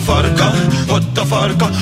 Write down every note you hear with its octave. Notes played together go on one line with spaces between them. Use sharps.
E2
E3
C3
F3
C3